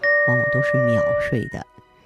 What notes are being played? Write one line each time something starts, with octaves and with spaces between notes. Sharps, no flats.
D5 A#6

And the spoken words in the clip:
往往都是秒睡的。